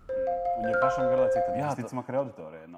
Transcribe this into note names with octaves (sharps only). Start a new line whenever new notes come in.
C5
F5
F5
C5 G6
F6
F5 C6 E6
C5
C5
F5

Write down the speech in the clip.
Mm. Un, ja pašam garlaicīgi, tad tas ticamāk arī auditorijai.